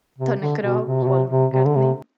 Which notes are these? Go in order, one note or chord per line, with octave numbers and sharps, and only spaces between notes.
C3
D3
B2
C3
B2
C3
C3
C3
D3
C3